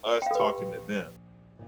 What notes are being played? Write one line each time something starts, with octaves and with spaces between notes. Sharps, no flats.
G4 A4 B4 F5 G5